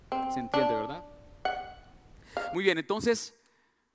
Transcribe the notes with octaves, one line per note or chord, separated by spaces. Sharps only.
C4
D4
F#5
F5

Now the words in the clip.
¿Se entiende, verdad? Muy bien, entonces